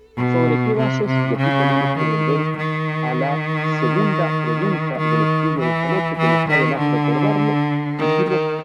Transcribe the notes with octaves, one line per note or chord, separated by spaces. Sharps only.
B2
C3
C3
C#3
D#3
D#3
D#3
E3
E3
D#3
D3
D#3
D#3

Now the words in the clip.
¿Sobre qué bases? Y aquí tenemos que volver a la segunda pregunta del estudio de esta noche, que no está de más recordarlo. Dijimos